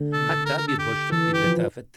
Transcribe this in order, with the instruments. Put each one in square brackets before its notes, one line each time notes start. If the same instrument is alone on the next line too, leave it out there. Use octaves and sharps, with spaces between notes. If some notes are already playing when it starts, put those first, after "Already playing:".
Already playing: [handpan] D3
[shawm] A4
A#4
A#4
A4
G4
[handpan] E3 [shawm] A4
[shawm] G4
[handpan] F3